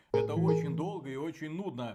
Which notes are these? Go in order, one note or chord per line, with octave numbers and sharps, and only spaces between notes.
A2 G#4 A#4
E3
G#4 A#4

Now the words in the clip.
Это очень долго и очень нудно.